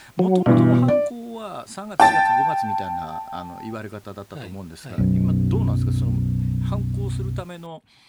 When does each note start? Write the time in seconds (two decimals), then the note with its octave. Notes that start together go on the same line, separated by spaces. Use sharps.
0.19 F#3
0.46 G2 B2 E3
0.88 D5
2.00 G5 A5 A6
4.98 B1 F#2